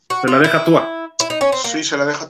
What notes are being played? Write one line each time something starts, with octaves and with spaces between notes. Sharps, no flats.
F#4
F4
E4
E4
D#4
C#4
C4
A#3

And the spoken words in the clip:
se la deja Tua. Sí, se la deja.